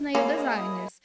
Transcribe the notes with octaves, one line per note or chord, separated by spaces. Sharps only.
A#3 C#4 G#4
D#5
E4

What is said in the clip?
nail designers.